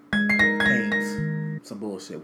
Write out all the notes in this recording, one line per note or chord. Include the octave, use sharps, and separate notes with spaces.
G#3 G#6
C7
D#4 A#4 A#6
G#6
G#3 A#6
D#4 A#4 A#6
D#3